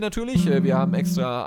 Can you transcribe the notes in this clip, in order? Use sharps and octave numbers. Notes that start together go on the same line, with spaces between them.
F3 G3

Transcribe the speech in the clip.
natürlich. Äh, wir haben extra